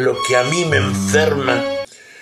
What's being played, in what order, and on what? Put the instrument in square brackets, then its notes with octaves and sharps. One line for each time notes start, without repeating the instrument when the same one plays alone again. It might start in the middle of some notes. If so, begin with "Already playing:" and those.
[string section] C#6
G2
C#4 C#5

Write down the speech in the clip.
lo que a mí me enferma,